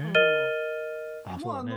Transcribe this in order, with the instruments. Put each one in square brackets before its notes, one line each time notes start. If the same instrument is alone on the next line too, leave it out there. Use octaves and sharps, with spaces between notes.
[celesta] A#4 D#5 F6 A6 D#7 G7